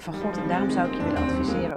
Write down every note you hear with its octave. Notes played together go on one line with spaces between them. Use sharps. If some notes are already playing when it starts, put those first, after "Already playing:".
D#3
G3
F3 G#3
F3
G3 C4
C3 G#3
D#3 G#3
A#3 C4
D#2 D4
D#2 C4
G3
G#3 A#3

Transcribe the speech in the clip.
van God, en daarom zou ik je willen adviseren,